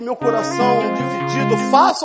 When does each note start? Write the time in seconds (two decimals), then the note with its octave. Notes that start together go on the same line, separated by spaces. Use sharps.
0.21 C#3 D#4
0.41 C#3
0.51 F4
0.61 G#3
0.80 C4
1.00 C#3
1.20 C#3
1.39 G#3
1.59 C4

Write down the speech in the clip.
meu coração dividido, faço